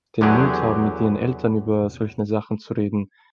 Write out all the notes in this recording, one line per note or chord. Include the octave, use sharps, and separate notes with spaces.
E2 D3 F#3 G4 G#4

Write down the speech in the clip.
den Mut haben, mit ihren Eltern über solche Sachen zu reden,